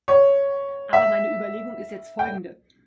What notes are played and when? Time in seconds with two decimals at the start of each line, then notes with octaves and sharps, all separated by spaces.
0.08 C#5
0.93 E5
2.19 G5